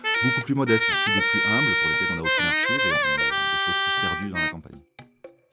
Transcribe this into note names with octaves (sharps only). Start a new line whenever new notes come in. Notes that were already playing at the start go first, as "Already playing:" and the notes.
A4
A#4
A#4
A#4
G4
A4
A#4
C5
D4
D#4
C5
C5
D5
C5
A#4
G4
D#4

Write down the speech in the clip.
beaucoup plus modestes, issues des plus humbles, pour lesquelles on n'a aucune archive, et on a des choses plus perdues dans la campagne.